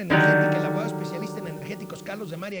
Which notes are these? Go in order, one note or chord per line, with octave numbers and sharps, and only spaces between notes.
D3 D#3 F#3 G3